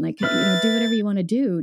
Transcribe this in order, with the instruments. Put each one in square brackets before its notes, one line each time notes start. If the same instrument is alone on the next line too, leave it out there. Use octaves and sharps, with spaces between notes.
[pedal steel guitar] B4 E5 F6 [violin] A6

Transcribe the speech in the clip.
Like, you know, do whatever you want to do.